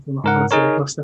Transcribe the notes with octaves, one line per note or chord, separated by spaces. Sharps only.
G#2 A#4 F#5
D#4 G#4 A#4 C#5